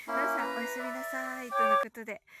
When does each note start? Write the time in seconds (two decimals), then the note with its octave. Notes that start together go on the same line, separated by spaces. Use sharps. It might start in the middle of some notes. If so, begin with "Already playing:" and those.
0.07 A#3 C#4 E4
0.39 B4 A#5
0.79 D5 E5
1.51 C#5 G5 D6